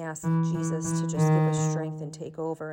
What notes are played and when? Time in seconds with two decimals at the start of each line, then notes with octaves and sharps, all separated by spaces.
0.24 E3
0.55 E3
0.85 E3
1.17 D#3